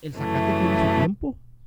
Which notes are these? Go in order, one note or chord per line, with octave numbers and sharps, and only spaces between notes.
F#2 C#3 E3 A3